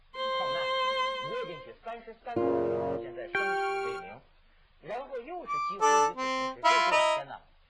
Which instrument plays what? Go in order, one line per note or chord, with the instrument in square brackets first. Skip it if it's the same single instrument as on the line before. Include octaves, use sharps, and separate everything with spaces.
[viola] C5 C6
[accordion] F#2 C#3 [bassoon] A#2 [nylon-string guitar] F4
[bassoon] G4 [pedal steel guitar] G5 [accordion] C#6 F6
[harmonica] D6
D4 A4 D5
C4
E4 F4 F5
E4 D#5 A#5